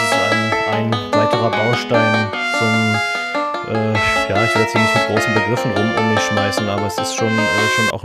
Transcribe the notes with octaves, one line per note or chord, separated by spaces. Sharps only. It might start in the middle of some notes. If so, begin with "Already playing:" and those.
Already playing: A#3 E5
C#4
E4
A4
G#3
B3
D4
F#4
G#3 F#5
B3
D4 G5
F#4
B3 F5
D4
F4
G#4
B3
D4
F4
G#4
A3 E5
C#4
F4 E5
A#4
A3 E5
C#4
F4 D#5
A#4
C4 D5
F4
A4
C4
C4
F4
A4
C4
C4 C5
D#4
F#4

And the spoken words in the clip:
ist ein, ein weiterer Baustein zum äh, ja, ich werde jetzt hier nicht mit großen Begriffen rum um mich schmeißen, aber es ist schon, äh, schon auch